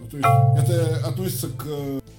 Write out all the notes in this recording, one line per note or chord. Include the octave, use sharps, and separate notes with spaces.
A2 C3 F5 G5